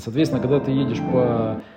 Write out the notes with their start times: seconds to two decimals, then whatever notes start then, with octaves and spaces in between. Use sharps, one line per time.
0.17 C3 D5
0.32 C2 C5
0.47 C4
0.52 C5
0.62 A3
0.78 D3
0.93 F2
0.99 G5
1.08 C4 A4 A5
1.23 A3
1.38 A3